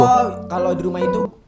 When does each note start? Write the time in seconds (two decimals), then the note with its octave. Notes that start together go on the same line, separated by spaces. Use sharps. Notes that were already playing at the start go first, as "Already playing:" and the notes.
Already playing: F#2 F#3
0.14 A3 D5
0.57 C4 C5
1.01 F#3 B4